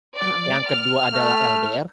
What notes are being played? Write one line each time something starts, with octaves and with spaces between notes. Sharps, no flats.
D5
F6
A3